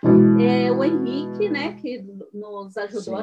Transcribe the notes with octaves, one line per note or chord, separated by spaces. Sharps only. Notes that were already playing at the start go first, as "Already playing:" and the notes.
B2 E3 G#3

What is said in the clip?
é, o Henrique, né, que nos ajudou Sim.